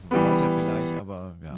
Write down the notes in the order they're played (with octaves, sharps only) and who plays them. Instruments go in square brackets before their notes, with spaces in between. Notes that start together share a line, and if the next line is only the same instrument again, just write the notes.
[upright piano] E3 G3 B3